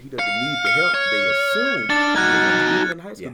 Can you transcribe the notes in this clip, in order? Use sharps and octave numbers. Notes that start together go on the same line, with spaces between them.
F5 C#7
F6 C#7
C#5
D4 A6
D#4 F#4 F#6 G#6